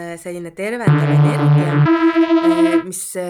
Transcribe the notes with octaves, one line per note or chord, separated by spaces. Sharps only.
D3
E4